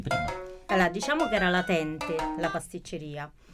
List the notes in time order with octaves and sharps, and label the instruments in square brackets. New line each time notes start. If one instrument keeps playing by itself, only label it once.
[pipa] F5
F#3
F4
C#4
F5
G5
F#5
D4
D#3
G4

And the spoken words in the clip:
prima. Allora, diciamo che era latente la pasticceria.